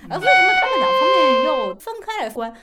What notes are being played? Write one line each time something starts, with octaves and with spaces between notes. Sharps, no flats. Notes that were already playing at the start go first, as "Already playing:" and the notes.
F#5
C5